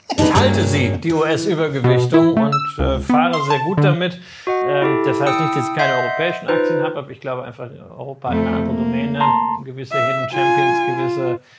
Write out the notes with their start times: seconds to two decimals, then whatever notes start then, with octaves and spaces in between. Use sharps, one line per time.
0.18 D4 D#4 G4 G#4 B4
0.35 G2 C#3 F#3 A3 A#3
1.10 E3
1.84 B2
2.14 E4
2.37 A3
2.52 E6
2.79 C#2
3.09 B3
3.33 C6
3.50 A5
3.77 D3
4.47 F#4 D#5 F#5
4.82 E4 G4 A4
5.26 E4 G5 D#6 E6 C#7
5.79 D#5 E5 F#5 C6 G6 C7
6.48 D#4 F4 B4 C5
8.28 F2 A3
8.67 A#3
9.20 A5 A#5 C6
9.92 E5
10.33 F4 G#5
10.97 F4